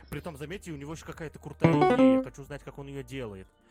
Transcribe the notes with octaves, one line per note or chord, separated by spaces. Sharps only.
E3
D3
F#4
B3
C4